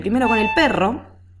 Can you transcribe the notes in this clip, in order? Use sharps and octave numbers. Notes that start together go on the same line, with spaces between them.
A5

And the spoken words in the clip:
Primero con el perro,